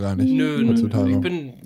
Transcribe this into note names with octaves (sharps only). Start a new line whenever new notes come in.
C4
A#3
C4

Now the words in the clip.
gar nicht. Nö, nö, nö. heutzutage. Ich bin,